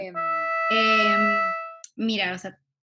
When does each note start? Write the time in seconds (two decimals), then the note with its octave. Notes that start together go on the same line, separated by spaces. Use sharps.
0.16 E5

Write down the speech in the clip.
Em, em, mira, o sea,